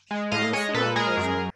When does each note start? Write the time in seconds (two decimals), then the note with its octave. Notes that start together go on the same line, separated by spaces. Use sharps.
0.11 G#3
0.31 A2 D#5 F5
0.53 G#3 C#5 D#5
0.74 A#2 A4 B4
0.96 G#3 G#4 A#4
1.17 F#2